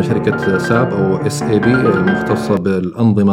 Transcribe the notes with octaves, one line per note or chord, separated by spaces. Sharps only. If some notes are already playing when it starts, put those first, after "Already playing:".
Already playing: D3 F3
D#2
D#2 F6
G6
F3 F6
G6
F3 F6
D3
D3
D2
D2 G6
F6
F3 D#6
F6
D2 G6
D2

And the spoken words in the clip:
شركة SAP أو SAP مختصة بالأنظمة